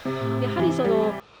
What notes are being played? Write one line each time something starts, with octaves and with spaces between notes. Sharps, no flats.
C3
E3
G3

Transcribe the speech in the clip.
うん、やはりその